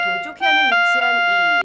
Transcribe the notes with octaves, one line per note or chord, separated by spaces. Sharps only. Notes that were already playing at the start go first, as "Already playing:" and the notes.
Already playing: F5
G5
F5
F5